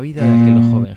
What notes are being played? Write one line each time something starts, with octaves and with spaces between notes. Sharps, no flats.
A#2